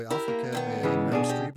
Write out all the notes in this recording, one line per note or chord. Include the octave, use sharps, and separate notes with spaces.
E4 G4 A#4
A#3
E2 D#3 B3
C#3 E3 G#3
B2 D4 G#4
G4 D#5